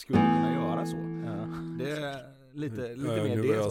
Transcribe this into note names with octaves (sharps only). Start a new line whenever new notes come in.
E3 A3 B3